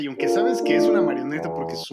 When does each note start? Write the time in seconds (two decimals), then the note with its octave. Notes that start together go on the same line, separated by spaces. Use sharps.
0.17 C#4 F4 G4 A4 A#4
0.60 A3 D4 D#4 F4
1.34 E2